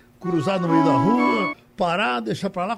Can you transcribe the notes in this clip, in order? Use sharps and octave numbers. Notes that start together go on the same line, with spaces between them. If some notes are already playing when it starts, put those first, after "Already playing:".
F#4
C#4 E4
D4 C#6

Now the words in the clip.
Cruzar no meio da rua, parar, deixar para lá.